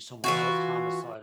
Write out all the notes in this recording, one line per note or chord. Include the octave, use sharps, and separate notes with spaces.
E3 F4 F#4